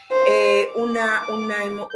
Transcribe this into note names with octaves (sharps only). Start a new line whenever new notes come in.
C5
D6